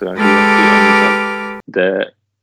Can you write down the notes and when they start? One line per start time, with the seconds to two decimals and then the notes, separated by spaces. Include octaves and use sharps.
0.17 G#3 G4 A4 B4 D6 F6